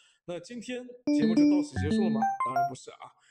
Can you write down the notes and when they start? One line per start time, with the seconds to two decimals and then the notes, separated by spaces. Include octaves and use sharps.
1.07 D4
1.22 A3
1.37 D4
1.76 F#2
1.91 A3
2.22 G5
2.40 C6
2.56 F5